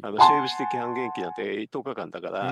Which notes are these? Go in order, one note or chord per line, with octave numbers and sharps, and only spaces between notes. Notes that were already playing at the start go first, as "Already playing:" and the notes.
F#5 G#5 A5 C6